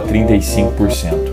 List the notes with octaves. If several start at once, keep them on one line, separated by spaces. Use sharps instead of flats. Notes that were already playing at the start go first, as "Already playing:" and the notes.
A#2
A#2
B2